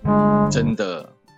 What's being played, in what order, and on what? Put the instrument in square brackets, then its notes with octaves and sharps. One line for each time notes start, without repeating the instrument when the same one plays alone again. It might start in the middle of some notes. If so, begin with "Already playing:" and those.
[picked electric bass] D3 G3 D4 [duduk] G#3